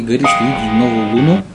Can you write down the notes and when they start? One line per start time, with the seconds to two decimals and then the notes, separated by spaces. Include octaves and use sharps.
0.24 G#3 B3 F5 G5 D#6 C#7 D7
1.18 G2 F#4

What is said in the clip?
говорили, что видели новую луну,